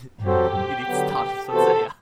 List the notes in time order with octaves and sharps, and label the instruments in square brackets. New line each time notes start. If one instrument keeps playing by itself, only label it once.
[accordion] F#3 C4 F#4 A4 C5 [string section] G4
[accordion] D3 F#3 B3
[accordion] C3 E3 B3 F#4 C5 [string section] A4